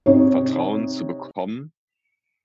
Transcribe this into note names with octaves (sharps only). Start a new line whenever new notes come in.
C3 D#4 C#5